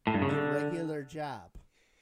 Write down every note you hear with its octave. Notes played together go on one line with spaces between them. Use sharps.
A2
G2
C#3
D3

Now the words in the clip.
a regular job.